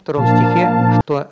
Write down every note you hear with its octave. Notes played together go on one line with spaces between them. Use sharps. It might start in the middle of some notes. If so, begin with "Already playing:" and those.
A#2 F3 A#3 D4 F5 A5
A#2 F3 A#3 D4